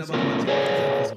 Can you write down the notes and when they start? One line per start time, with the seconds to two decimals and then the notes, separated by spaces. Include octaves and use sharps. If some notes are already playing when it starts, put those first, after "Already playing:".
0.13 A3 B3 C#4 F4 A#4
0.47 G#4 B4 C#5 D5 G#5